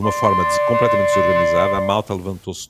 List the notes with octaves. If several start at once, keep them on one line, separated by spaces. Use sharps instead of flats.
D5 C6